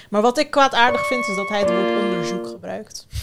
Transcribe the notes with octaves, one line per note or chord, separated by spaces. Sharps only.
D5 C#6
A#3 F4 D5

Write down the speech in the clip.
Maar wat ik kwaadaardig vind, is dat hij het woord onderzoek gebruikt.